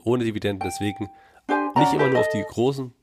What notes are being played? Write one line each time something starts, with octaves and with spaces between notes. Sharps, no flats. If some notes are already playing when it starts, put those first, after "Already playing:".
G5
D4 G4 C5 G#5
C#4 F#4 D5 A#5
E4 G4 B4
A4 D#5